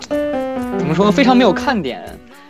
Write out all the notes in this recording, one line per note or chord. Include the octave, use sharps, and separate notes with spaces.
D4
C4
B3
G3
F3
F3
G3
B3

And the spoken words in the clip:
怎么说，非常没有看点。